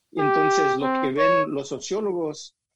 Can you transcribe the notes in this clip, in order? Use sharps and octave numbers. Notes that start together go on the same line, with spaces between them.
G4
C4
C#5